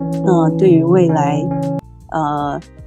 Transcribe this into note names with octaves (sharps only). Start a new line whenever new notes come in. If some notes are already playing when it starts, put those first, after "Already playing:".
Already playing: E3 C#4
E3
C#3
C#4
C#4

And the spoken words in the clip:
那对于未来，呃，